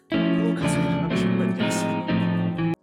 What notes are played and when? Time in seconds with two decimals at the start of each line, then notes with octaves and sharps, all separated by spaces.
0.12 F3 A3 C#4 E4
0.61 E2 C#3 F3 A3 D4
1.10 A#2 F#3 A3 C4
1.59 A2 F3 G#3 C4 D#4
2.08 A2 F3 A3 C4 D#4
2.58 E3